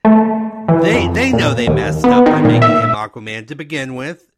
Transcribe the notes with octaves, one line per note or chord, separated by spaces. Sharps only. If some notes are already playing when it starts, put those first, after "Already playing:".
A3
E3
F2
A#2
D#2
B3
D#3
A#2
E5